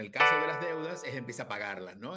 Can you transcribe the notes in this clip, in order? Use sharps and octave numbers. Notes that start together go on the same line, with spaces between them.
A4 B4 D5 F#5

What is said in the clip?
el caso de las deudas, es empieza a pagarlas, ¿no?